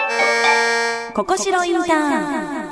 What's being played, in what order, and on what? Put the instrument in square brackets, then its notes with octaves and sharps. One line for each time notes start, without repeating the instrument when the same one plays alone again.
[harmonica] A#3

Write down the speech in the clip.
ここしろインターン